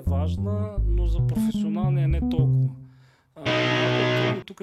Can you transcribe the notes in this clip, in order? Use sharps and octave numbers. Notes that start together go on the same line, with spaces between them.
F2
G2
G#1
B2
A3
G#3
C#3
C#2
B3
C3
B2 D#4